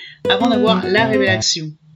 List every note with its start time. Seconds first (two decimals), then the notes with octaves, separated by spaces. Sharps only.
0.25 B4
0.40 C4
0.53 B3
0.67 F#3
0.83 F#4
0.97 C3
1.13 C4
1.27 A2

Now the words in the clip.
Avant d'avoir la révélation,